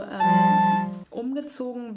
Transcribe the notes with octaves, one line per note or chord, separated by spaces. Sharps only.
F3 G3 A5